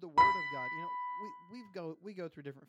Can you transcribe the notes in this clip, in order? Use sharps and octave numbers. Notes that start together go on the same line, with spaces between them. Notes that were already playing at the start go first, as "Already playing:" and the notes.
B5 B6